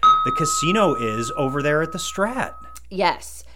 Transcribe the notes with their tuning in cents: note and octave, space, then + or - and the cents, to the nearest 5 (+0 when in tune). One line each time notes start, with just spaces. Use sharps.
D#6 +40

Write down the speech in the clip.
the casino is over there at the Strat. Yes.